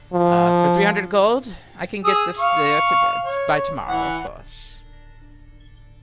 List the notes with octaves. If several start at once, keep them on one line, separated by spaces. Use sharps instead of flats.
F3
G#4 D#6 E6
F5 C#6
C#5
E3 F#5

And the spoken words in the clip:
Uh, for 300 gold, I can get this there to, by tomorrow, of course.